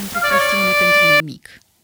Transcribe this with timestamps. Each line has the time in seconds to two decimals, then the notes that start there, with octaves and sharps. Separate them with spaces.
0.15 F5
0.24 D5
0.31 C#5
0.40 D5